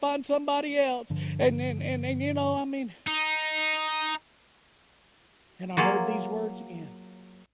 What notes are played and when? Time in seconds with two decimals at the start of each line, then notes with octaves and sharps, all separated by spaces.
1.10 G2 D3 F3
3.07 D#4
5.77 F#3 A#3 F4 G#4